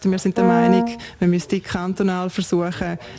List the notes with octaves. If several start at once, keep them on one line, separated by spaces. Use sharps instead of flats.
A#3